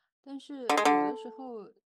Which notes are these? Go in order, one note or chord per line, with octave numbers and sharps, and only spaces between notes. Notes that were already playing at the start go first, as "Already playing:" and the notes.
D3
G#3
D3